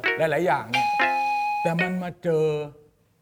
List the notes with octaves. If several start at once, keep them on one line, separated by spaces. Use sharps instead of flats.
E4 F#4 A#4
F5 G5 G#5
C4 F4 E5
F#4 D#5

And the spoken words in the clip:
อ่หลาย ๆ อย่างเนี่ยแต่มันมาเจอ